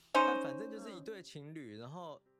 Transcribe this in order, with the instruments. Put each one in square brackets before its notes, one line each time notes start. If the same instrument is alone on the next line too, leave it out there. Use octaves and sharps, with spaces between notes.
[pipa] C#4 D#4 C5